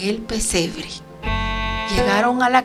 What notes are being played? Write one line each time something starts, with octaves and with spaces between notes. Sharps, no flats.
F#1 F#2 A3
B3 D4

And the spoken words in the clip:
el pesebre. Llegaron a la